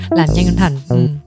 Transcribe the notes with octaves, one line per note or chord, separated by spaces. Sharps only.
E4
A1
B2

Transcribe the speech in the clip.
làm nhanh hơn hẳn. Ừ.